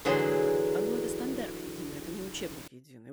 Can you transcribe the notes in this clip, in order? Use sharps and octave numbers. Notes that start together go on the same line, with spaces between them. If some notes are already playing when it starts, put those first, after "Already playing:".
D3 E3 F#3 G#4 C6